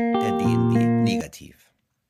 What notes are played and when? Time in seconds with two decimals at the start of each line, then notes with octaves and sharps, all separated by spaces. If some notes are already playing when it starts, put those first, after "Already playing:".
Already playing: A#3
0.14 G4
0.45 A#2
0.75 A#3